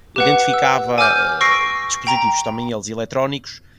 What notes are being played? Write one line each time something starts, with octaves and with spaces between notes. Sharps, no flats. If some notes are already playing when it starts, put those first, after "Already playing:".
G4 B4 F#5
E6
G#5 D6 E6 F6 G6
C#6 E6 A#6 C7 D7
G5 A#5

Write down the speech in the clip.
identificava uh, dispositivos também eles eletrónicos